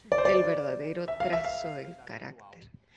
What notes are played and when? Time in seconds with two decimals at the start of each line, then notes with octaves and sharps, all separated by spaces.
0.12 D5
0.18 C5
0.25 D5
1.08 E5
1.20 F5
1.33 E5
1.45 F5